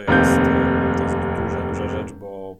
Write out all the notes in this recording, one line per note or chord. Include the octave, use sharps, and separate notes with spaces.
F1 D#2 C4 G6